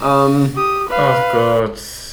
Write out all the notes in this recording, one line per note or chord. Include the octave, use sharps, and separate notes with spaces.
G4 D#6
B4 F5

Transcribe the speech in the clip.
Ähm, Ach Gott.